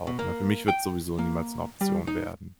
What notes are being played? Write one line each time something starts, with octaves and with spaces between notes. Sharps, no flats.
B2
A#3
G5
A#3
G3
D#4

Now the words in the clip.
auch. Ne? Für mich wird es sowieso niemals eine Option werden.